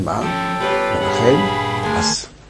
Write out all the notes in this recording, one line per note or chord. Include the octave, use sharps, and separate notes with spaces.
F3 C#4 A4 G5
G3 B3 C#4 F4 B5
G2 A#2 G#4 F#5
G#5
D2 G#3 A#3 G#5 A5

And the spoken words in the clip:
מה? ולכן, אז